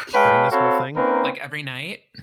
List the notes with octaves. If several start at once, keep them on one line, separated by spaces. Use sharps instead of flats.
G#3 B4 C#5 F5 G5 A5
C4 F#4 A4 C#5 F5 B5
A#3 C4 C#4 D#4 A#4 B4